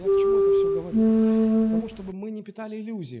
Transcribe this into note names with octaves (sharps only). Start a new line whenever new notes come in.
G4
A3